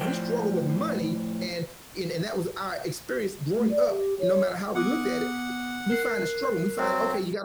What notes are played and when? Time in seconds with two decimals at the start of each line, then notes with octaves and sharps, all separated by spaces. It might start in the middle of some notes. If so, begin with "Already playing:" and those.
0.01 A2 F3 C5 G5
3.58 A3
3.71 D5
3.90 G4
4.19 C#5
4.75 B3 F#5 D6 D#6
5.90 A#4 F#6 C7
6.78 F#3 C4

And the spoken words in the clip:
if we struggle with money and, and, and that was our experience growing up, no matter how we looked at it, we find a struggle. We find, okay, you got